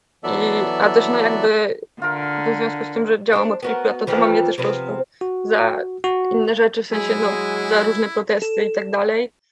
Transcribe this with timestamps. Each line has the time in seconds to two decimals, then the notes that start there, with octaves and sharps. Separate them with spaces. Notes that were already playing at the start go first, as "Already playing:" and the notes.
0.24 E3 F#3 B3 A4 D5 E5
2.02 D3 F4 A#4
3.33 D4 C5
3.62 B3 F#4 A#4
4.07 F2 E3 F3
4.58 C3 F3 B3
5.21 F#4
6.04 F#4
6.92 F#3 G#3 E4 G#4
8.42 A4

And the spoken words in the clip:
i, a też no jakby w związku z tym, że działam od kilku lat, no to mam je też po prostu za inne rzeczy, w sensie no, za różne protesty i tak dalej,